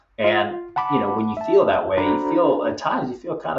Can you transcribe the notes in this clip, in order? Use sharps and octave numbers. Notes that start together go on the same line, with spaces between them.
F4
F#5 A5 B5 D6
E5 A5
D4 F#4 A4 C5 A#5 B5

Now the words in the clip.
And, you know, when you feel that way, you feel at times you feel kind